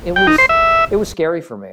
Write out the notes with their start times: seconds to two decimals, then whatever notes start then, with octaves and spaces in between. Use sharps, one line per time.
0.16 G5
0.27 D#4
0.38 C5
0.49 E5